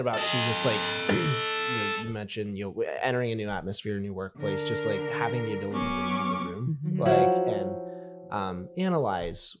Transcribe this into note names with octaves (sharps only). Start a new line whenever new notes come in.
A4 D#5
D3 A#4
F#3 B3 C#4 C#6 D6
F3 F#3 E4 F#4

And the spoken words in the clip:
about too, just like you know, you mentioned you know entering a new atmosphere, a new workplace, just like having the ability to read the room, Mhm. like and um, analyze